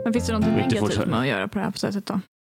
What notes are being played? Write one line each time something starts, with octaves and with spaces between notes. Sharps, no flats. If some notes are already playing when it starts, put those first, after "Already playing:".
Already playing: C5
F2
C3 F3 A3 C4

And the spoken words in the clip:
Men finns det någonting negativt fortsätta. med att göra på det här sättet då?